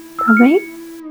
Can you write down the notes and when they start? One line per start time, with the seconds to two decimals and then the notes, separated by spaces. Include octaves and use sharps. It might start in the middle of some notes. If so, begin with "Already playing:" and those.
0.19 E6
0.28 F6
0.37 C#7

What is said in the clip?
tá bem?